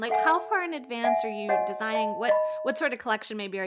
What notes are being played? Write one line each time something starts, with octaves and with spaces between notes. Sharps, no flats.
A4 E5 F#5 G#5
E5 F#5 G#5
F#4 C#5 D#5 F#5 G#5
D#5 A5
D#5 B5